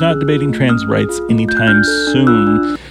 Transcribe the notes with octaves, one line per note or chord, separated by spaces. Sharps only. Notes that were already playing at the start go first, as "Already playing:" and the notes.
Already playing: C#4 E6 F#6
G#4
F4
A3
C#4 D#6 F6
G#4
F4
A3
F4 G6
F#6
D4 F6 G6
A4
D4
F4 E6 F#6
D4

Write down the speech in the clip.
not debating trans rights anytime soon.